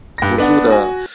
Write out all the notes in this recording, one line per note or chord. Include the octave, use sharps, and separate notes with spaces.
G2 A#6
B3 D4 F#5
F#4 G#5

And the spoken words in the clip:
辅助的，